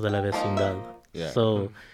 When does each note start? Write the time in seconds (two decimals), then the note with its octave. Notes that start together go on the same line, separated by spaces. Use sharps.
0.09 G5
0.32 F3 A#3 D#4
0.57 E5